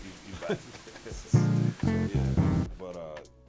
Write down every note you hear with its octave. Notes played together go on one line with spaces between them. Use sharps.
A#2 D3 F3 G#3
F1 A3
C2
E2 G2 C3 D#3